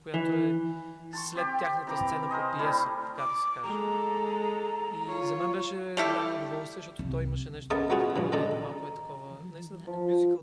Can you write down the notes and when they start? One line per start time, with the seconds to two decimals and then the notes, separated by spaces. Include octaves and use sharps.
0.14 E3
1.13 A5 C6 C#6
1.35 C4 G4 G5
1.87 C3 E3 A#5 D6
2.29 A#4 C5 D#5 G#5
2.59 G3 A3 E4
3.18 D6
3.63 G#3 A4 A#5
5.05 F4 C#5
5.97 G3 A3 E4 G4
6.99 C2
7.70 C#3 A3 B3 A#4 D#5 A5
7.90 F#3 G#3 B3 F4 F#4 G#4
8.16 A#1 G2 E3
8.32 D#3 G#3 D4 D#4 A4
8.62 A#5
9.87 F3